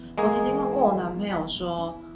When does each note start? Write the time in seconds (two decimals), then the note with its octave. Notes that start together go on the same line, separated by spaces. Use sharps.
0.18 G#3 A#3 G#4